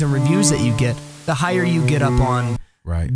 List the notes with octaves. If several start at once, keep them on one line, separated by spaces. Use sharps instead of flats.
D3
B2
B2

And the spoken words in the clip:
and reviews that you get, the higher you get up on Right.